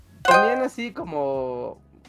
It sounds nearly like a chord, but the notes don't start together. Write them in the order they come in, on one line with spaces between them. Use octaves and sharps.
F#5 C5 G5 D#5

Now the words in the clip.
también así como